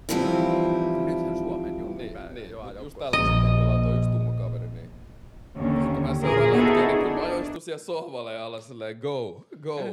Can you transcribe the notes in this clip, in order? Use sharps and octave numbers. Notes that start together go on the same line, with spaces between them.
E3 F3 G3 C4 D#4 E4
A#1 D#5
D#2 D3 C#4
A#2 G#4 A#4
B3 D#4 E4 F#4 G#4 A4
D4